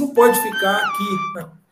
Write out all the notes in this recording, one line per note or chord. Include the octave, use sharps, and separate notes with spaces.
A5
G6
D6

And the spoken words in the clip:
não pode ficar aqui na,